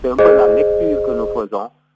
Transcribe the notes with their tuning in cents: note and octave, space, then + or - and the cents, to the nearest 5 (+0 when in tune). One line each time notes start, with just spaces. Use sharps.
G#4 +0 C5 +10 D#5 -20